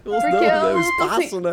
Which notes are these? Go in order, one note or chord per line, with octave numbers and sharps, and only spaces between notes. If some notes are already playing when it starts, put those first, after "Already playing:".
F5
C6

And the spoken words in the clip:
Ou Porque não, né? O eu espaço, tô, sem, né?